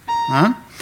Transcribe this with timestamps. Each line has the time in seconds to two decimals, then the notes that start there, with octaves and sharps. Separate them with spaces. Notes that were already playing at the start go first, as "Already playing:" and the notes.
0.08 A#5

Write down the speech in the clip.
Hein